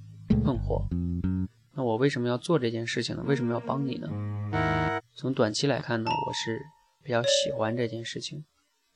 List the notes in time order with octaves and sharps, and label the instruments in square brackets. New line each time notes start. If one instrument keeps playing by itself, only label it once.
[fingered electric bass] C#2 A#2 G#3 A3
G1
F2
F#2
[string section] A#3
G#2
[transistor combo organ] D#2 [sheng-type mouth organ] E4 A#4 F#5
[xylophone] A5 A#5
C#5 D5